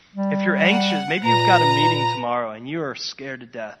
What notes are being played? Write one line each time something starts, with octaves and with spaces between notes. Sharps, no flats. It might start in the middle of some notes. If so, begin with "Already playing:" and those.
G3
F#5
A#2 B4 A#5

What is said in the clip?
If you're anxious, maybe you've got a meeting tomorrow and you are scared to death